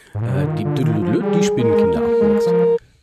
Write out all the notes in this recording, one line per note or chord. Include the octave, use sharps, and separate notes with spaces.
G#2
A#2
C3
D3
D#3 F4
D3
D#3 F4
F3
G3 G#4
G#3 A#4
A#3 A#4
G#3
F3